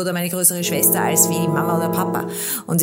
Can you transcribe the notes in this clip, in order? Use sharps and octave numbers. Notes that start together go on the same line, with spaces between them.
A2 F3 G#3 E4 G#4 A#4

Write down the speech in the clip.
oder meine größere Schwester als wie Mama oder Papa. Und